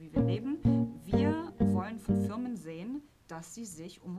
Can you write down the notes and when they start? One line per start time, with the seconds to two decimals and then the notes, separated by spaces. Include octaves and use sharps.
0.16 A#2 A#3 C#4
0.65 A#2 A#3 C#4
1.13 G2 G3 A#3
1.60 G2 G3 A#3
2.09 G2 G3 A#3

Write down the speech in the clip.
wie wir leben. Wir wollen von Firmen sehen, dass sie sich um